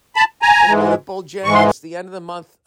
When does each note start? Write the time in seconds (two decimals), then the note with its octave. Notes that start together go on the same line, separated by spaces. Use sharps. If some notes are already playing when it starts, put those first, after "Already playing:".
0.16 A5 B5
0.42 G#5 A#5
0.67 G#2 E3 G#3
1.44 G#2 E3 G#3 C#6
1.54 C6